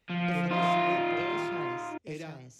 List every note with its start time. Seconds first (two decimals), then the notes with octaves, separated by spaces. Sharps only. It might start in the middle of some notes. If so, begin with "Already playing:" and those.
0.10 F3
0.51 D#4 F4